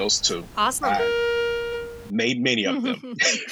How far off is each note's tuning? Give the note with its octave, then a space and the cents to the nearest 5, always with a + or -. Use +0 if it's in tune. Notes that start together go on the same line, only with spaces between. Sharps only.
A#4 +20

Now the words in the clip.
Those two. Awesome. I made many of them.